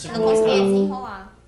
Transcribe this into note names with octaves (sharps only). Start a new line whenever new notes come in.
A3
G3